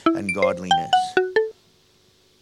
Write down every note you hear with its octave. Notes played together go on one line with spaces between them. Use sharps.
E4
D7
C5
G5
F#5
F#4
A4